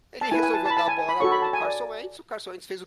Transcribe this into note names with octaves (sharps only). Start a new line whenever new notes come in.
A5
E4 B4 G#5
G#5
A5
A5
B5
A5
G#5
G#5
B5
F#4 A4 C#5 C#6
B5
A5
G#5
D5